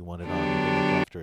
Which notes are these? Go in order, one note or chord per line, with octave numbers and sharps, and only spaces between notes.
D3 F#3 B3 D4 G4